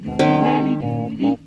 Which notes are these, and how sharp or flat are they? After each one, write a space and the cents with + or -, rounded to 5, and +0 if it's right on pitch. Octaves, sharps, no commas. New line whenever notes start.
D#3 -45 C#4 -35 G5 +0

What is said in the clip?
doody helly doody